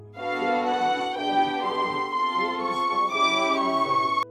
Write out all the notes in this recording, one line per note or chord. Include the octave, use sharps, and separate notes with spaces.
B3 D4 F#4 A4 F5
F#5
B3 D4 G4 G5
C6
C4 F4 A4 C6
C#6
C#4 E4 G4 D6
C#6